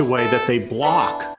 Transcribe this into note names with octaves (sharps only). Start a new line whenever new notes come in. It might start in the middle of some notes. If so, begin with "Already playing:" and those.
Already playing: F#3 A3 E4
A4
E3 B3 D4 A4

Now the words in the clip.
a way that they block